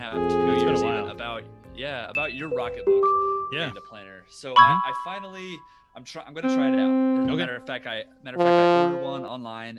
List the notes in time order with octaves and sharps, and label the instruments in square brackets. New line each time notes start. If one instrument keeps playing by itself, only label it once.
[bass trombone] F2 [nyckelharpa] G#4
[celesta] E7
B4
G4
D6
[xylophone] B5 C#6 E6 G#6
[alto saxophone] C4
[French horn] F3